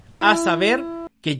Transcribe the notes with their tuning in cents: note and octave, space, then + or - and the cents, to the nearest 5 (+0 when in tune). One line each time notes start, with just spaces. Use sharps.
E4 +25